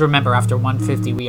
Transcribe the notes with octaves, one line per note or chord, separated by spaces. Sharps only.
A2 F#3
A2 F#3 D#4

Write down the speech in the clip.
remember, after 150, we